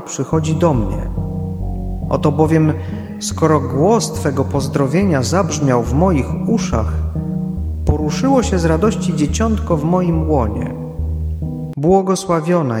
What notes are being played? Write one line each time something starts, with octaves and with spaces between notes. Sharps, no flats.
F#2 D#3
F#1
F#2 D#3
F#1
F#2 D#3
F#2
D#3
G#3
F#2
D#3 G#3
F#2
D#3 G#3
F#2
D#3 G#3
D#2
D#3 F#3
D#2
D#3 F#3
D#2
D#3 F#3
D#2
D#3 F#3
D#2
D#3 B3
D#2
D#3 B3
D#2
D#3 B3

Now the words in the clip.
przychodzi do mnie? Oto bowiem, skoro głos Twego pozdrowienia zabrzmiał w moich uszach, poruszyło się z radości dzieciątko w moim łonie. Błogosławiona